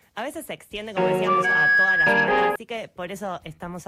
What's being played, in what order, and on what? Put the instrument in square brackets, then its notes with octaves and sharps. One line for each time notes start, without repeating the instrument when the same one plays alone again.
[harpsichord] D#2 F#3 C#4
[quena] D6
[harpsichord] F#5 [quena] G#6
[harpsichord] G3 A#3 D4
[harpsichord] C3 C4 [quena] G#4